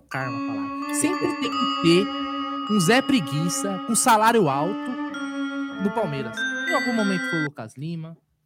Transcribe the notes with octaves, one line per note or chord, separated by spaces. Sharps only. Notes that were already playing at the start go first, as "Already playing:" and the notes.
D6
C#4 C#6
D4 D6
D6
C#4 D6
D#6
D6
C#4 D#6
E6
D4
C#4 F6
A3
C4 G6
B6
F6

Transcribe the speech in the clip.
karma a palavra. Sempre tem que ter um Zé Preguiça com salário alto no Palmeiras. Em algum momento foi o Lucas Lima,